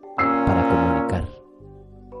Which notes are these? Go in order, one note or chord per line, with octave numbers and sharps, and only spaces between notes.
A#2 C#4 E6 C7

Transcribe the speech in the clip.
para comunicar.